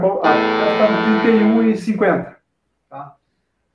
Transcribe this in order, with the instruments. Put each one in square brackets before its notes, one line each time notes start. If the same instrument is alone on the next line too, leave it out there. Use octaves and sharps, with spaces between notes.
[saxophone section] E2 A2